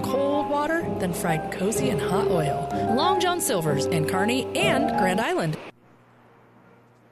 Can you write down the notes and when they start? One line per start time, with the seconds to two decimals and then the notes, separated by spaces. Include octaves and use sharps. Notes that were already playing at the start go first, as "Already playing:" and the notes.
Already playing: G#2 G3 C4
0.09 C6
0.32 G#5
0.80 C2 C3 F3 G#3
1.28 G5
1.75 C#2 C#3 G3 G#4
1.92 G#4
2.07 G4
2.23 G#4
2.35 F5
2.47 F5
2.71 G#2 G3 C#4 F5
2.87 G5
3.03 G#5
3.66 G2 G3 C4
4.14 G#5
4.60 C#2 C#3 F3 A#3 E5
4.71 F5
4.82 G5
4.94 G#5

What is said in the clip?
cold water, then fried cozy in hot oil. Long John Silver's in Kearney and Grand Island.